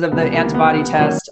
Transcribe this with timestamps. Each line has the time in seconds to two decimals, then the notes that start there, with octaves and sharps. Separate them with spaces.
0.12 C#2 C3 E3 B3
0.33 A#3
0.54 B3
0.98 D#3 F#3 A#3 C#4